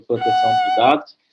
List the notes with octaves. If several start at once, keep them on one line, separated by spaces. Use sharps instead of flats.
F#5